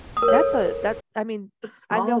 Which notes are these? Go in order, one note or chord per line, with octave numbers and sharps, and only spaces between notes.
D#6
A#4
C#5
A4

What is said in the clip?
that's a that i mean It's i know small.